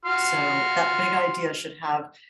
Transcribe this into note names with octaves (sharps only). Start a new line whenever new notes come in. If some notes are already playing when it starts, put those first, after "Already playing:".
F#4 C6 F6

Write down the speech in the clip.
So that big idea should have